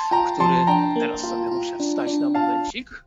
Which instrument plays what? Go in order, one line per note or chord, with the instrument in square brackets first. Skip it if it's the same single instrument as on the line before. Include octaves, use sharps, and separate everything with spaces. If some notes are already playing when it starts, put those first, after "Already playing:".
Already playing: [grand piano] A5 C6
[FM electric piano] F4 [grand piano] G5 A#5
[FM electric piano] F3 [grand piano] A5 C6
[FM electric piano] D4 [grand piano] G5 A#5
[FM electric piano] A#3
F4
F4
D4
D4
[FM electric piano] F4 [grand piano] F5 A5